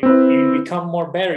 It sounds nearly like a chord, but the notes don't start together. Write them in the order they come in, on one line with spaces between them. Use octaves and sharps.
C4 B4 E4